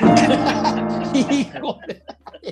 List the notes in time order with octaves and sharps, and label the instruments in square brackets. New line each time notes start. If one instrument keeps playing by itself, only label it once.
[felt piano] A1 A#2 D4 D#4 F5